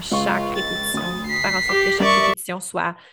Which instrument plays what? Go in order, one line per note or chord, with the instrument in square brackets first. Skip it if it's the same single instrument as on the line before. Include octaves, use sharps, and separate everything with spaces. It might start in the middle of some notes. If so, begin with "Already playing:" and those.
[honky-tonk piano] C#2 C#6 [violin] F4
[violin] A6
[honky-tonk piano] D2 D#6
[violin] B6 C7
[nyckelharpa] G4 [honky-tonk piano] D6
[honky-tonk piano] G2 [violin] A#4 E5 [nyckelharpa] D5 C#6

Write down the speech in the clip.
chaque répétition. Faire en sorte que chaque répétition soit